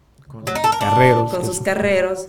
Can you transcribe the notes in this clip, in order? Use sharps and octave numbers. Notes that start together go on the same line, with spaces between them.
F#3
D#4
A4
A#4
D4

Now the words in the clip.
Con sus carreros. con sus son- carreros.